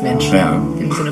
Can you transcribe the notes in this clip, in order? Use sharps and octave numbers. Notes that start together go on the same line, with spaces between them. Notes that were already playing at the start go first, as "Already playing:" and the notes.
Already playing: A3 F#5
D2
C#3
E3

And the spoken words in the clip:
Mensch. Ja. Im Sinne